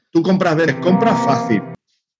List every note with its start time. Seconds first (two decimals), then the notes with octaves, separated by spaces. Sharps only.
0.53 C3 E3
0.87 A#3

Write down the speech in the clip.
Tú compras, vendes, compras fácil.